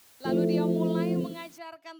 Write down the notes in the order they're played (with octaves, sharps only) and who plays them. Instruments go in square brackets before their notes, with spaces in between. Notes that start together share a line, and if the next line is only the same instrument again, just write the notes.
[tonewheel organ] F3 A3 C4 E4